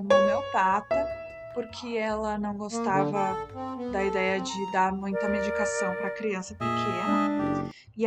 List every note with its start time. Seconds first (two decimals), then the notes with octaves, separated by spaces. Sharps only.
0.10 C#5
0.91 E5
2.72 A#3
2.91 D3
3.14 A4
3.54 C4
3.76 B3
3.97 A4
4.35 C4
4.50 A#5
5.12 A#4 D5
6.61 A#2 G#4 D#5 E5
7.07 G#3 D4
7.39 F#1 G4